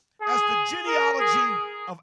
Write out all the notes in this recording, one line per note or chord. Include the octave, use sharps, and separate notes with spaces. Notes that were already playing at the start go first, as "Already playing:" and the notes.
G#4
A#4
G#4